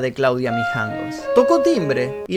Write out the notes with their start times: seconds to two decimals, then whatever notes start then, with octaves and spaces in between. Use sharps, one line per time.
0.47 F5
0.90 D#4
1.21 C#5
1.73 G#3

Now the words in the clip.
de Claudia Mijangos. Tocó timbre y